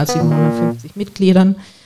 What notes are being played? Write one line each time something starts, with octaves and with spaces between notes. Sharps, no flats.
B3
A#2
A#2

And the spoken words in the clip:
als 750 Mitgliedern